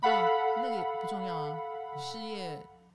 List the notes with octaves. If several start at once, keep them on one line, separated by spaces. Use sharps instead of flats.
A4 F5 F#5 B5